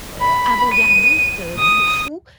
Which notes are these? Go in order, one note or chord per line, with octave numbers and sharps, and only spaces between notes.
B5
D#7
D#6